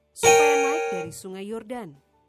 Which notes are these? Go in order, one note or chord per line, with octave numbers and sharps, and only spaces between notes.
A#4 C#5 G5 G#5